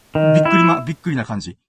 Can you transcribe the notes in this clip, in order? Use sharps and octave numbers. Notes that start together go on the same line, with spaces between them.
D#3
E4